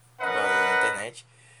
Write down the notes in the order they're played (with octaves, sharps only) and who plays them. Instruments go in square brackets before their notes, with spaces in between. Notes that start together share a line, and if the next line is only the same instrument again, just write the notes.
[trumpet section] C#4 A#4 B4 D#5 F#5